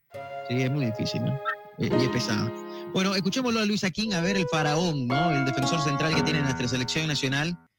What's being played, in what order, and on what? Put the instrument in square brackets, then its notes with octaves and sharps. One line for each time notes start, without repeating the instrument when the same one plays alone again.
[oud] C#3 [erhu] F5
[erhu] G#4 [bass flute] D#5
[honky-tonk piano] F3 G#3 D#4
[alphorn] B4
[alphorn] E4 [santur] F5 C#6
[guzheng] C#4
[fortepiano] E2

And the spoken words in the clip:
Sí, es muy difícil, ¿no? eh, y es pesada. Bueno, escuchémoslo a Luis Aquín, a ver el faraón, ¿no? El defensor central que tiene nuestra selección nacional,